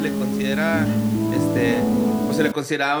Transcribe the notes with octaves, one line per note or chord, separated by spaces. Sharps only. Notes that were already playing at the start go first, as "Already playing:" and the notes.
Already playing: G#3 C#4
G#3
G#3
G#3
A2 D4
A3
A3 E4
E3 D4
C#4 A4
B3
G#3
A3
B3 A4
D4